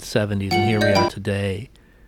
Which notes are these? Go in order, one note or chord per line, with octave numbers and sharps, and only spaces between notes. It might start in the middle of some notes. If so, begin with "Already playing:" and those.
A3 F4 F#5 C#7 F#7
D5 D#5 G6
D4 E4 F4 G5 B5